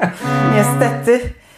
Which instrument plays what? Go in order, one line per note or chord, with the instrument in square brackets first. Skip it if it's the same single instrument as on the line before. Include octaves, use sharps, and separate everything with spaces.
[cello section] C#3 [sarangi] B3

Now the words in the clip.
Niestety.